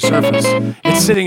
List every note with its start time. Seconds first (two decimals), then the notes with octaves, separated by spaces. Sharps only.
0.03 A#2 G#3 C#4 E4 C5
0.13 E5
0.23 C#5
0.34 C#5
0.44 C5
0.85 F2 E3 G3 E4